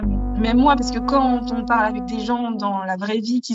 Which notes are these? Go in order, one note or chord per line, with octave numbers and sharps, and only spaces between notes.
G1 B3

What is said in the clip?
même moi, parce que quand on parle avec des gens dans la vraie vie qui